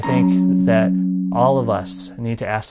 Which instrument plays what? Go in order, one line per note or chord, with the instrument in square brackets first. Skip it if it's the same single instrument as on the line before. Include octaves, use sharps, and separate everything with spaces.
[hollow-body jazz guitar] F#3 C#4 A#5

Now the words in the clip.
think that all of us need to ask